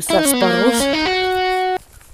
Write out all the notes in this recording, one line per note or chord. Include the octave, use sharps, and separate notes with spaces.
E4
D#4
C#4
B3
A#3
C#4
D#4
F#4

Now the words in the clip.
så här, Sparros.